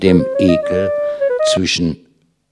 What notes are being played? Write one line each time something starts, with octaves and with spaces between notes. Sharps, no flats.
A#4
C5
C#5
D#5
D5
C#5
B4
D#5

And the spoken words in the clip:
dem Ekel zwischen